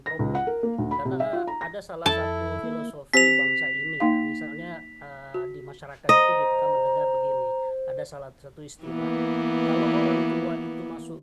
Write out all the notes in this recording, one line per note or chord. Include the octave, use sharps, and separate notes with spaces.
A#6
C#2
F#5
A#4
A#3
D2
B5
C3
E5
F4
A#5
A#6
F2 E4 A4 A5
A#3
C4 G4 C5 B6 F7
A#3 D#4 F5
F#4
C5 D#5 A#5
E3 A#3 B3